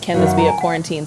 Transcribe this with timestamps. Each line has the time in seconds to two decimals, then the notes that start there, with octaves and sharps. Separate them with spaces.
0.14 F#2 D#3 F#3 F5
0.26 F#5
0.38 A#5
0.49 G#5
0.61 F#5